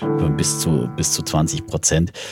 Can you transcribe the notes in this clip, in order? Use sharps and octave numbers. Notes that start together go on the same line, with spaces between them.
A2 D3 E3 A3